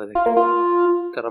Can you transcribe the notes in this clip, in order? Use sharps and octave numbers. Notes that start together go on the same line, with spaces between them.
F4
A#3
F4